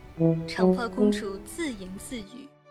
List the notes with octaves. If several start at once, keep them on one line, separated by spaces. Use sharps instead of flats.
E3
F#3
G#3